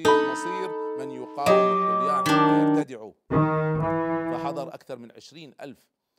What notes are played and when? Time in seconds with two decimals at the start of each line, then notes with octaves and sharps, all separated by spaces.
0.05 D#4 A4 B5
1.46 F#3 G4 D#5 D6
2.26 D#3 D4
3.31 D#3
3.81 E3